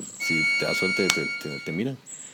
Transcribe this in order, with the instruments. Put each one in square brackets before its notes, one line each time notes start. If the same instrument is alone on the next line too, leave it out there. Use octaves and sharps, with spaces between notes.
[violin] F6 C#7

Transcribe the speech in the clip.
si te da suerte te, te, te miran.